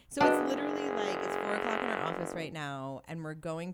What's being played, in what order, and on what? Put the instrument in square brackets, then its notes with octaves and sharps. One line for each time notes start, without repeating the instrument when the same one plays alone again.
[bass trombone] F#1 [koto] D4 [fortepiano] F#4 B4 D#5 [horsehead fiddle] G#4